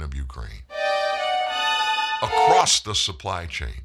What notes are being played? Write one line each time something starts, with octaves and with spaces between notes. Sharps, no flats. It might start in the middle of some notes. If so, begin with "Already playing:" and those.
D5 D#5 G5
F#5
A5 D#6 F#6 A6
A4 A#4 F5 F#5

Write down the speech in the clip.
of Ukraine. Across the supply chain,